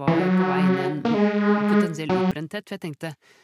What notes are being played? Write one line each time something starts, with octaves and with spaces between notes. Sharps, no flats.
E3
F#3
A#3
G#3
F#3